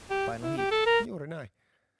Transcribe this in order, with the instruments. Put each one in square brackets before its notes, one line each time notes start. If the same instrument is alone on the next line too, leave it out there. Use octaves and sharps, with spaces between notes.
[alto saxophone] G4
E4
G4
A4
A#4